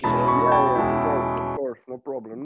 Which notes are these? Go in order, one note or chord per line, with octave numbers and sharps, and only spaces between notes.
E2 B2 G#3 C#4 E4 A5 B5
B5 C#6
G5 A5
E2 B2 G#3 C#4 E4